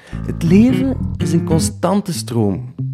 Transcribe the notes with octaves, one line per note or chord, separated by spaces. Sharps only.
A1
E1 A#2
B2 D#3 F3 F#3
E1
G#2 F3
F2 B2 G#3 B3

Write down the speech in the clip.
Het leven is een constante stroom.